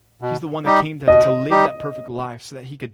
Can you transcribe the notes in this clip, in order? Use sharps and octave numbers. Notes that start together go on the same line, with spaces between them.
B2
G3 D#4 G4
B2 D#5
G3 D#4 G4